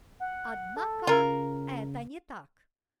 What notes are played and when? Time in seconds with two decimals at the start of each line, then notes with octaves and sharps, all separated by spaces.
0.20 F#5
0.77 A4
1.07 C#3 F4 A#4